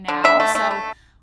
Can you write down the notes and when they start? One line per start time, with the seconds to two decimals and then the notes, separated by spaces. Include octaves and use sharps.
0.08 D3
0.24 D3 E5
0.40 A3
0.55 A3
0.71 A3